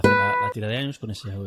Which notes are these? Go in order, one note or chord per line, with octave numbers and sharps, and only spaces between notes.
B4